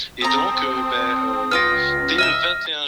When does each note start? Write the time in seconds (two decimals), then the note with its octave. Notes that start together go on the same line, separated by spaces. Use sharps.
0.21 C4 A4 A#5 D#6
1.51 C#2 B3 F4 G5 F6 A#6
2.18 D#5 E5 E6 F6